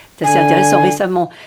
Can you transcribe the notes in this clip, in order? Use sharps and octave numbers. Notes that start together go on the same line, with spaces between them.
D3 G#5